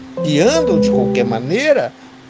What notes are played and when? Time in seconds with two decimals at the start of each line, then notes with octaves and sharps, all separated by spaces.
0.17 F3 C5
0.43 D2
0.55 B4
0.69 G#3
0.93 C3 G4
1.19 C3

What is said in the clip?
que andam de qualquer maneira,